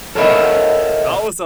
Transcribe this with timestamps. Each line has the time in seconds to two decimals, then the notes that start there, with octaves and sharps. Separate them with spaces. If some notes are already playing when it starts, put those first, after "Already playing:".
0.15 A4 A#4 C#5 D#5 E5 B5